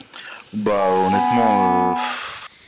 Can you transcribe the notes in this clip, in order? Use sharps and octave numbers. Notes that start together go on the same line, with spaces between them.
G#5
B3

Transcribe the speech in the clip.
Bah, honnêtement, euh,